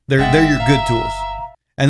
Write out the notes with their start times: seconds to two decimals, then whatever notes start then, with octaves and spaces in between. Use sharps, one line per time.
0.19 G1 G#3 E5 F#5 G5 A6
0.60 F5 A#5